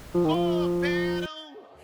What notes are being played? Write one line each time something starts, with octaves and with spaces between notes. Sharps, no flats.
F3
D#3
F3